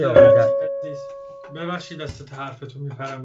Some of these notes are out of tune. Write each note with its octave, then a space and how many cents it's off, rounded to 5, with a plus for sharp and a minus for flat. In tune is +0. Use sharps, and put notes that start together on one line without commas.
C#5 -5